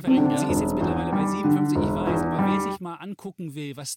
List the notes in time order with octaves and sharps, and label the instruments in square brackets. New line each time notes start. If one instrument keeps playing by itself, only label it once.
[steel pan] C4
[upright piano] D3 [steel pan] D4
[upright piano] E1
E2
G3
D3
E1
E2
G3